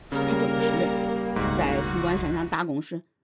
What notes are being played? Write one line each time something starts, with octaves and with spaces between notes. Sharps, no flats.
C#3 G3 A#3 A#4
E1 C#2 G#2 F#4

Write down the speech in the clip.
他就不是人，在潼关山上打工时，